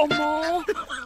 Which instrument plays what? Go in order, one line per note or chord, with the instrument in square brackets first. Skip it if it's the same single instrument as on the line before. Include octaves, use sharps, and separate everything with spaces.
[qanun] F5